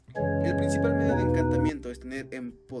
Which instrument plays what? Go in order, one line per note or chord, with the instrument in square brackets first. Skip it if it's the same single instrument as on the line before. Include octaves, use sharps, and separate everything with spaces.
[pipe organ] F#2 C#3 E3 G#3 C#4 C#5
E2 B2 A#3 D#4 B4